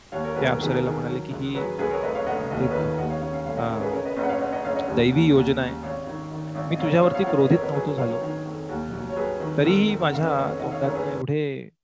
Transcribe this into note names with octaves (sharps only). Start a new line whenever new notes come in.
D#2 C#5 F5
A#4 C#5
D#2 G#4 B4
A#4
D#3 G#4 B4
A#4
D#3 G#4
A#4
F#3
C#2
F#3 G#4 B4
C#2 G#4 B4
A#4 C#5
F1 B4 D#5
C#5 F5
F1 D#5 F#5
D#2 D#5
C#5
D#3 B4 D#5
D#2 D#5 F#5
C#5 F5
C#3 C#5 F5
C#5 F5
F1 C#5 F5
D#5 F#5
C#3 A#4 C#5
G#4 B4
C#3 A#4 C#5
B4 D#5
F#1 B4 D#5
F#5
C#5 F5
C#3 D#5 F#5
D#5 F#5
F#1 C#5 F5
D#5 F#5
D#2
D#2
D#2
C#3
G#1 C#5 F5
D#3
D#3
G#1
D#5
F#1 C#5 F5
F3 C#5 F5
C#5 F5
F#5
F3 C#5 F5
B4 D#5
F2 A#4 C#5
B4 D#5
F#3 G#4 B4
A#4 C#5
F#3 C#5 F5
A#4 C#5
D#3
F2
D#2
F#3
C#5
F#3 G#4 B4
D#3
F2 A#4
F2 A#4
F#5
C#3 F5
B4 D#5
F2 C#5 F5
C#5 F5
D#3 D#5 F#5
C#5 F5
F#1 A#4 C#5
G#4 B4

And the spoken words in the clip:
ते अप्सरेला म्हणाले की ही एक दैवी योजना आहे. मी तुझ्यावरती क्रोधित नव्हतो झालो. तरीही माझ्या तोंडातनं एवढे